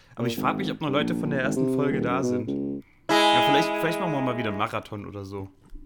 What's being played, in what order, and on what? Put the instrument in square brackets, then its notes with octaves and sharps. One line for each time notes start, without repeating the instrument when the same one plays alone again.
[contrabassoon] A#2
G#1
G2
A#1
A#1
G#1
C3
D#1
F#2
B2
C#2
[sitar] G#3 E4